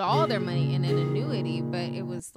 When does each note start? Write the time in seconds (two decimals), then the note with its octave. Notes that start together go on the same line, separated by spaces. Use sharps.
0.06 C#3
0.12 A#2 G#4
0.49 C#3
0.87 D#3 G#4
1.25 A#2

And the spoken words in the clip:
all their money in an annuity, but it was